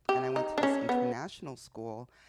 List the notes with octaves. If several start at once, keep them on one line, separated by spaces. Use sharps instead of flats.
G4
D#4
D4
C#4
B3